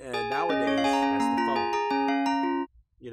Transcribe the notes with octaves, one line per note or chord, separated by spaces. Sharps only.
G#4 G#5
G#4 G#5
C#4 D#5
C#4 C#5
F5
G#4 G#5
A#5
C#4 G#5
A#3 A#5
F4 A#5
G#4 G#5
G#4 A#5
C#4 G#5
C#4 F5
C#4 A#5
F4